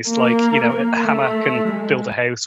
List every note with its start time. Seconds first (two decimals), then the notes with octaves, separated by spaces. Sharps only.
0.09 A#3
0.72 A#3
1.05 A3
1.68 G#3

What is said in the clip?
It's like you know, a hammer can build a house